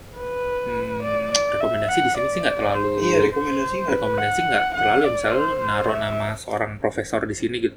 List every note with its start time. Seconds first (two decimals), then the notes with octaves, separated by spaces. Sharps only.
0.18 B4
1.03 D5
1.32 D5
1.61 E5
1.88 F#5
2.18 D5
2.74 C5
3.03 C5
3.32 C5
3.89 B4
4.17 F#5
4.75 F#5
5.04 D5
5.31 C5
5.89 E5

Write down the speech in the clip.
hmm, rekomendasi di sini sih nggak terlalu iya rekomendasi nggak. rekomendasi nggak terlalu ya. Misalnya lu naruh nama seorang profesor di sini gitu.